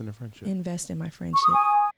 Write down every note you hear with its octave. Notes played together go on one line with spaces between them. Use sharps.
C#6
D#6
G#5